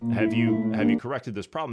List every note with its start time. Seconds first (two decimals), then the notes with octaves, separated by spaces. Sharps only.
0.01 A#2
0.16 A3 E4
0.32 A#2
0.47 A3 E4
0.62 A2
0.77 E3 A#3 D4 G4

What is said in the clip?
Have you have you corrected this problem?